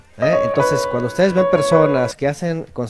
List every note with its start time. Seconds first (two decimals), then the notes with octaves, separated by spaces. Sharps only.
0.22 D#5
0.33 C#5
0.54 C#5
0.60 B4
1.37 C#5
1.55 C#5
1.72 B4